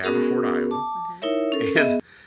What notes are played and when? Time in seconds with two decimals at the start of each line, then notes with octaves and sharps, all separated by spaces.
0.03 B3 C#4 F#4 G#4 A#4
0.71 A5 D6
1.22 D#4 E4 A#4 C#5 E5
1.52 C#4 A4 A#4
1.76 B3 G#4 D#5 E5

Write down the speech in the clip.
Davenport, Iowa, Mhm. and